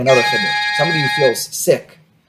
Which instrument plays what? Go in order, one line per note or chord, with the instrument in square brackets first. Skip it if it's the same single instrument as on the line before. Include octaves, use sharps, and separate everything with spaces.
[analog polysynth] G#5 A#6 C7 D7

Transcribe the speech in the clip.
another chiddush. Somebody who feels sick